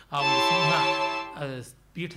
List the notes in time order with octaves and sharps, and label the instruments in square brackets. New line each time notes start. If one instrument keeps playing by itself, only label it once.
[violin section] E4 G4 C#5 A5 C6 E6